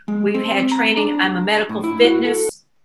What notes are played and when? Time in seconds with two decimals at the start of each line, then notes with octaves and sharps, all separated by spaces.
0.08 G#3
0.34 C4
0.72 A#5
0.97 D4
1.69 A2
1.84 E4
2.04 F#4
2.25 A4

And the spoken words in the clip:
We've had training. I'm a medical fitness